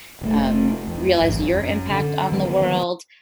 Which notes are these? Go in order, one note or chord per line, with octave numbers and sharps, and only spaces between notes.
F1 C3 A3
F2
G#1 E2
F#2
D3
D#3 F3 G#3 B3